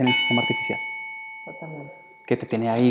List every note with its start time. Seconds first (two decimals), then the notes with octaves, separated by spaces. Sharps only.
0.07 A5 C#7 F#7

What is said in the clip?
en el sistema artificial. Totalmente que te tiene ahí